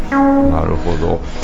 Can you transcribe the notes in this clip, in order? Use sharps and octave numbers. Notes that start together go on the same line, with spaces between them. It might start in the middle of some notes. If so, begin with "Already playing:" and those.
C#4